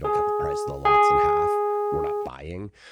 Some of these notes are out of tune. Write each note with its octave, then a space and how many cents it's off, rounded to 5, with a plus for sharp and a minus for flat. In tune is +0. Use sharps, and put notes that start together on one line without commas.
G#4 +10
G#4 -5